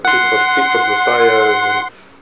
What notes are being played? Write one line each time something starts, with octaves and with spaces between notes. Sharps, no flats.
F#5 C6